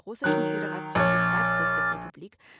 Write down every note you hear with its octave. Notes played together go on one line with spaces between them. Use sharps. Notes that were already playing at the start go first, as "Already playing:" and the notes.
D#3 F#3 F#6
A#1 C#5 D6 F6 A6